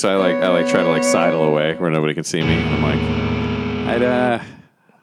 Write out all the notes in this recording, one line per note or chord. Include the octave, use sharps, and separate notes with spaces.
B3 C#5
D#2 A2 G#3 B3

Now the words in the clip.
So I like I like try to like sidle away where nobody can see me, and I'm like, I'd uh,